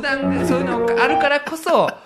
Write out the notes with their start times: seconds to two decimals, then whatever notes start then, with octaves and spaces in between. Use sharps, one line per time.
0.09 C#4
0.22 F#2
0.36 A#1
0.60 F#3
0.73 A#3
1.09 G5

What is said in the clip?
段そういうのあるからこそ、